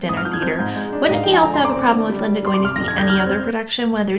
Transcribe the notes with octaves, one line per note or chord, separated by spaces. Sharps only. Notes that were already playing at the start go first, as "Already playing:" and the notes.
Already playing: C4
G#2 D#6
F6
F3 G6
G#6
C4 G6
G#2
G#3
D4
G#2 D#5
F5
F3 G5
G#5
D3 A#5
C6
D3
D6
C4
D3
G3
G3
G3 C6
D6
C3 F6
F2 A#6
D3 G#6
G6
G3 F6
F6
C4
G6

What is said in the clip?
dinner theater, wouldn't he also have a problem with Linda going to see any other production, whether